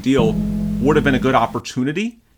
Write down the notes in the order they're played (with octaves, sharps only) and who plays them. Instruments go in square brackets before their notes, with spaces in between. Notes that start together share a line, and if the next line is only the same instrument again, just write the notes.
[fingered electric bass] G1 E3 G#3 A3